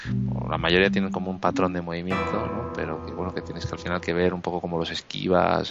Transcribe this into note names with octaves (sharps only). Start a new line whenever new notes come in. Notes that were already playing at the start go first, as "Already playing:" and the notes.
B1 B2 G3
C2
G3
C4 C#4
F1 E2 D5 E5 B5 D6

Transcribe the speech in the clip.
o la mayoría tienen como un patrón de movimiento, ¿no? Pero que bueno, que tienes que al final que ver un poco como los esquivas,